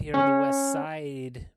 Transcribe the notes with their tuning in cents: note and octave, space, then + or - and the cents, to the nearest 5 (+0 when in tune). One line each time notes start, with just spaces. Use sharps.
C#4 -15